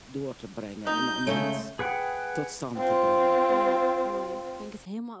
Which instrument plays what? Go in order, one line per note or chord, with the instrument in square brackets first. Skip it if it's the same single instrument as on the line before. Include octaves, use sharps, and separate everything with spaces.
[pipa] D#4 [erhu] G6
[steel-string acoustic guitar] C#3 G#3 A3 [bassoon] C#4
[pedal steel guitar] G#4 B4 F#5 G5
[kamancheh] C4 F4